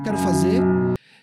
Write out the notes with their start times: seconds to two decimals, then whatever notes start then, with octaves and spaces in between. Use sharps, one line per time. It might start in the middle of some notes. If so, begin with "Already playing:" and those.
Already playing: C#3
0.09 F#2
0.34 F#3
0.58 B1